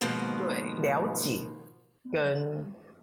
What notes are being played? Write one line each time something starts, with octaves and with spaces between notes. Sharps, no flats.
D#2 G#2 B2 D#3 F3